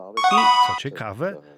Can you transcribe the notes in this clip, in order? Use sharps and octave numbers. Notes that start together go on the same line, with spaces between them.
C#6
F#5
D#6
B5